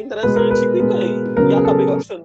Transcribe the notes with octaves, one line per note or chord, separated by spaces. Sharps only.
B2 G#3 B3 B4
A#4
B4
B2 G#3 B3
C#3 F#3 B3 A#4
G#4
A4